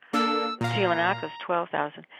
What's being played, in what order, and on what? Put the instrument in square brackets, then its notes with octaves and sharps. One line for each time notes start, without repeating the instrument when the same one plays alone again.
[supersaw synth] A#3 D4 A4 [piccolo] E6
[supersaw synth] A#2 F5 [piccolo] A#5